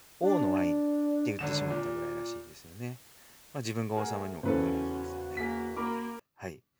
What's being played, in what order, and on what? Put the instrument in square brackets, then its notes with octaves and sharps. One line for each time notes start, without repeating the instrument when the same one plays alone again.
[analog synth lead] D4
[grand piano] G#1 D3 E7
A#2
[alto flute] A3 [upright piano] G#4 A#4 F#5
[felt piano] E2 C#3 [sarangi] C#4 [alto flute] F#4 [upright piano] A4 B4 C5
[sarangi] A#3 [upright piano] G#4 B6
[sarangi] A#3 [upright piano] A#4 B5 D6